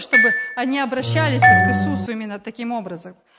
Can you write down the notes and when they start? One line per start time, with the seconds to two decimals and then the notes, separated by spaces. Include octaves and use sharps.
0.13 A6 C#7
1.01 A#2
1.42 G2 F#3 F#5 A6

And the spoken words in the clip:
чтобы они обращались вот к Иисусу именно таким образом.